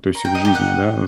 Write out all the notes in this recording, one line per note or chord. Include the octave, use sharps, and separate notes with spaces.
A#5
G5
D#5
G4
F#5